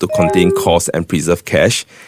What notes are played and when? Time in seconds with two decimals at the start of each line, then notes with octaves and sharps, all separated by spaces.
0.09 D#5
0.18 G#5
0.27 G4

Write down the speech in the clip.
to contain costs and preserve cash,